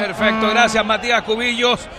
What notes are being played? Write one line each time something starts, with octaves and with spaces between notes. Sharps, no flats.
A3